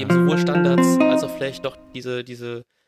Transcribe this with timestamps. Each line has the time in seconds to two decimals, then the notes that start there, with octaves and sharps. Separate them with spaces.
0.10 F3
0.32 F3
0.55 F3
0.78 C4
1.00 D#4